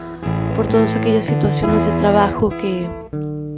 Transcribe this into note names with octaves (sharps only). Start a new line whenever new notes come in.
A1
A2
D3
E2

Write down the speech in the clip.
por todas aquellas situaciones de trabajo que,